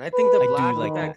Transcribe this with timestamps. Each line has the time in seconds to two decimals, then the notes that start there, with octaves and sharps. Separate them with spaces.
0.14 B4
0.74 D#3